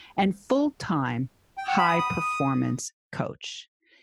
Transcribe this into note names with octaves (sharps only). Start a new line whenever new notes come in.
G5
F#5
B5
D#6
D#6